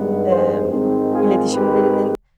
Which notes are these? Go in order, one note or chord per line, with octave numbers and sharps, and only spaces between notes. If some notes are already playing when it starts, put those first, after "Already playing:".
Already playing: G2 D#3 G#3 B3
G#4 C5
G#2 D#3 G#3 C4
F4 G#4
G4 B4